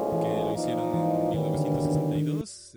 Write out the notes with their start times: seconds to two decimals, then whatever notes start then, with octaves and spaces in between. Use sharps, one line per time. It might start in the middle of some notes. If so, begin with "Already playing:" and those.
Already playing: B1 A2 F3 G#3 C#4
0.12 E3
0.53 A#2 F3 A#3 D#4
0.94 E3
1.34 E2 B2 D#3 G3 A#3 C#4
1.54 D3
1.75 D3
1.85 D#3
1.95 D3
2.15 D#3